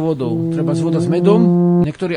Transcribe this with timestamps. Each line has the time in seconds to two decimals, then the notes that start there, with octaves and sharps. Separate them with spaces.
0.23 E3
1.02 F3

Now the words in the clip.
vodou. Treba z voda s medom, niektorí